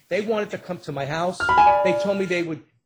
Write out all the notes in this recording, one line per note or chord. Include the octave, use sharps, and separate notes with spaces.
F6
B5
G#5
D5